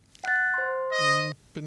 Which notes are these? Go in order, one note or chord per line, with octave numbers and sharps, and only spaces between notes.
F#5 F#6 A6
C5 C6
D#5